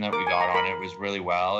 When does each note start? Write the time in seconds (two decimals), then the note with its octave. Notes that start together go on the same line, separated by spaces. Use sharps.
0.13 A#4 D6
0.27 G#5
0.41 A#5
0.55 A#4 B5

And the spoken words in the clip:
that we got on it was really well.